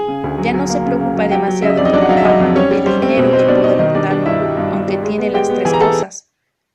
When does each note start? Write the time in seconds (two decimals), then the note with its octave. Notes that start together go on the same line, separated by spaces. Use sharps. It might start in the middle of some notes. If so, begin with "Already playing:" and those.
Already playing: G#4 G#5
0.08 C#3
0.24 D2
0.38 F#3
0.54 F#3
0.70 A#3
0.86 C#3
1.01 A#3
1.16 F#3
1.31 F#3 G4 G5
1.48 F#3
1.62 C#3 E5
1.70 D#5
1.77 F2 D5
1.85 D#4 D#5
1.93 F#3 D4 D5
2.01 F#5
2.09 F#3 F5
2.17 E5
2.25 F#3 D#4 D#5
2.40 F2
2.55 G3 C#4 C#5
2.71 G3
2.86 G3 C5
3.02 C4
3.17 B2
3.33 D#4 C5
3.48 B2 D4 D5
3.64 B2 D#4 D#5
3.79 D#3 D#4 D#5
3.95 G3 D4 D5
4.10 G3 D4 D5
4.26 G2 E4 E5
4.41 G3
4.57 G2
4.72 G2
4.88 G3
5.03 G#3
5.18 B3
5.34 G#3 G4 G5
5.50 B3
5.65 E3 G#4 G#5
5.74 A#5
5.80 B3 A4 A5